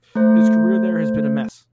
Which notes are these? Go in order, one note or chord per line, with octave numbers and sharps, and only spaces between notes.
A3 C5